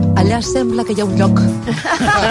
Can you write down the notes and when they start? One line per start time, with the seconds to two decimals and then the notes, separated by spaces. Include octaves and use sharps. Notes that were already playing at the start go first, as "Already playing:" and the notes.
Already playing: G2 E3 G3 A#3
0.16 E4
0.46 F#4
1.06 A2 F#3 A3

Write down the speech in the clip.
Allà sembla que hi ha un lloc.